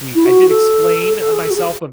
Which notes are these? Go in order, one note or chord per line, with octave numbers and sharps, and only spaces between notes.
E4
F#4
A4
A4
G#4
A4
F#4
G#4